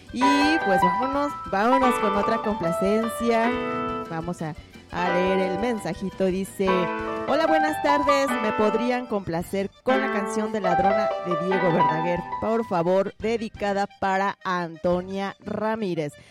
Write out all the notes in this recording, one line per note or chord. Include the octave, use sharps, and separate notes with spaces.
B3 D4 G4 B5
G5
G5
B5
E6
B5
B3 D4 A4 D6
D6
D6
A5
E5
D5
B3 E4 A4
A4
D4 G4 B4
A3 E4 A4 B4
B4
D5
E5
G5
A5
B5
D6
B3 D4 A4
A3 G4 A5
E5
G5
G5
E5
D5
D5
B3 G4 A5
B5
A5
B5
A5
B5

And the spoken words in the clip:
Y pues vámonos, vámonos con otra complacencia. Vamos a, a leer el mensajito, dice... Hola, buenas tardes. ¿Me podrían complacer con la canción de Ladrona de Diego Verdaguer? Por favor, dedicada para Antonia Ramírez.